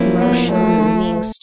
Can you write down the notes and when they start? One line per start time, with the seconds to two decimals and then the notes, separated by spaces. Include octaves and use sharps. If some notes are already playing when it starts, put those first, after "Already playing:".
Already playing: F3 A#3 C#4 E4
0.18 B3
0.52 A3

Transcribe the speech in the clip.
commercial links